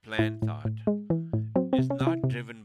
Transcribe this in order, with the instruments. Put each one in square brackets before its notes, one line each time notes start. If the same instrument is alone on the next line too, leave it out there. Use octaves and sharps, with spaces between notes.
[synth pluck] A2 E4
A2
A2
G#3
E3
A2
F#3 C4
C4
C3
C#4
C3
E4
C3